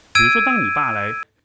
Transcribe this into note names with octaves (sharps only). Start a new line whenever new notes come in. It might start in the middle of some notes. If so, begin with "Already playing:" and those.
E6 G#6 D7 D#7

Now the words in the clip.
比如说，当你爸来